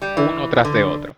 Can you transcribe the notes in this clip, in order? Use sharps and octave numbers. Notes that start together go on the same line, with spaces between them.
G3
E3
D3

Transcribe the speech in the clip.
uno tras de otro.